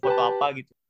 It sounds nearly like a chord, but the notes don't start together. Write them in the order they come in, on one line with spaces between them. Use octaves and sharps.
G4 B4 A5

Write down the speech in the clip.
foto apa gitu.